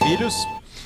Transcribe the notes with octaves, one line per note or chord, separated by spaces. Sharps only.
A5